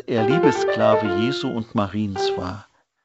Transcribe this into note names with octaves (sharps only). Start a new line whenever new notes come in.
G4
F4
A4
G4
D5
D#5
A4
F4
G4